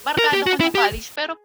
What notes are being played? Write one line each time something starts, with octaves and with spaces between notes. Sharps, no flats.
A#4
G4
F#4
E4
G4